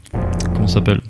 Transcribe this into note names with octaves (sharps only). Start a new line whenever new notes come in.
E1 A#1 F2 F3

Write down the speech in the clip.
comment s'appelle?